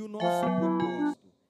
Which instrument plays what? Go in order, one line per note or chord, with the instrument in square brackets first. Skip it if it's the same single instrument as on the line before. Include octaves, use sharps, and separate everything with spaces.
[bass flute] F3 [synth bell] E5 G#5
[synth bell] F#3 B3
[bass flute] E4
[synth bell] F4 G#5
[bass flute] D4